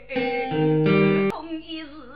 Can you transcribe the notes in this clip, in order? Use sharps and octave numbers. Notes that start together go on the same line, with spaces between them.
C4
D#3
G3